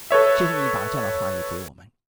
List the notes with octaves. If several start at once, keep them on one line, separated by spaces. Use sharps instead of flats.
A4 B4 C#5 E5